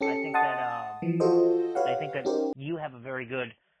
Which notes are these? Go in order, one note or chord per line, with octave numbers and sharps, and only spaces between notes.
C#4 G4 A4 C#7
D#5 F#5 A5 C6 D#6 A6
E3 F3
F4 F#4 A4 C5 D#5
G4 B4 C#5 F5 F#5
C#4 D#4 G4 A#4 C5